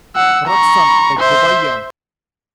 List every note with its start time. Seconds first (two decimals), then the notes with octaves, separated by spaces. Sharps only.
0.16 F#5 E6
0.47 A#5 C#6
1.19 C5 E5